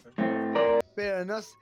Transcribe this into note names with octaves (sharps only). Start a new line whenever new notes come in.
A2 A3 C4
A#4 D5